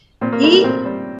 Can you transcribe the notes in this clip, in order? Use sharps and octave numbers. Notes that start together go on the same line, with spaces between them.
A#2 C4
A#3
G3 A3
A#3
A#2 C4
G3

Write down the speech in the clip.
Y,